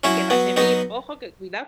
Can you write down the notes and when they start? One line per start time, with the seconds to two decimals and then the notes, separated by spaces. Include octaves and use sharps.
0.04 F#3 C#4 E4
0.30 F#3 B3
0.56 F#3 B3 D#4